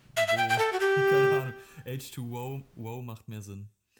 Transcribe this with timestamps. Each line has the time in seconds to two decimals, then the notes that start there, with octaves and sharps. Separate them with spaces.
0.17 E5
0.28 E5
0.38 G5
0.49 G5
0.59 A4
0.73 F#4
0.80 G4